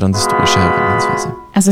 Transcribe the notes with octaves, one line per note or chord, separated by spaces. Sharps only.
G#3 B3 F4 F#4 B5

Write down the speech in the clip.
dann die historische Herangehensweise. Also